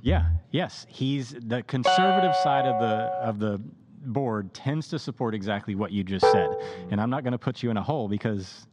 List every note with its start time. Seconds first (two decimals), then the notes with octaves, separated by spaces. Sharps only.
0.08 E2
1.85 C#5 F#5
6.23 A4 B4 G5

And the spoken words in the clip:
Yeah. Yes, he's the conservative side of the of the board tends to support exactly what you just said. Mm-hmm. And I'm not going to put you in a hole because.